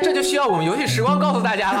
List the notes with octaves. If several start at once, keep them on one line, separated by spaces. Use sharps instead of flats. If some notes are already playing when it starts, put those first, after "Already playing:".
F#4
G#5
B2
F#3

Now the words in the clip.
这就需要我们游戏时光告诉大家了。